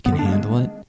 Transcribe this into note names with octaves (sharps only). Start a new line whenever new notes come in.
B3
D3
D4
A#3
G#3